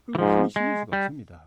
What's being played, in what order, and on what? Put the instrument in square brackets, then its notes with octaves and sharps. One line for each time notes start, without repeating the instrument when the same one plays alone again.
[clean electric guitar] E3
[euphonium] G#2 [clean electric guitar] F3
[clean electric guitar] G#3
G3